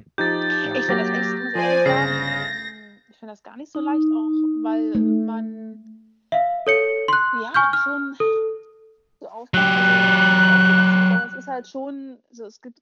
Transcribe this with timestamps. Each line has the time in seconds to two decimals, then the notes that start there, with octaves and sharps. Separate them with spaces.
0.18 F3 D#4 G4 G6 A6
0.89 F#3 A#3 G4 A#6
1.55 F3 C5 D5 G#5
1.86 G1 C#3 A#6 C7
3.75 D#4
4.95 A3
6.32 E5 F5
6.67 A4 C#5 C#7
7.08 C6 F#6
7.54 G#5 C#6 F6 G6
7.73 F6
8.20 A4
9.54 F#3 G4 F#6